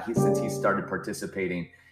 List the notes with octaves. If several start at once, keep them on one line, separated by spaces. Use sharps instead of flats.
C#3 G3 A#3 G4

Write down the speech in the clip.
he since he started participating